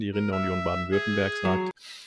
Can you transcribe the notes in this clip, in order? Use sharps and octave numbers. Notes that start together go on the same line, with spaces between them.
A#4
E5
G#4
F#3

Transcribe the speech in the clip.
Die Rinderunion Baden-Württemberg sagt,